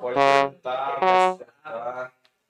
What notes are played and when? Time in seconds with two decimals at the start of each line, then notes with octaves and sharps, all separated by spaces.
0.16 C#3
1.02 F#3